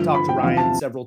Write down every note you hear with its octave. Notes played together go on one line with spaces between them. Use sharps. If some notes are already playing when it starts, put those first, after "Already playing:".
Already playing: G1 G2 F3
B5
G5
E2 C3 F3 F5
A5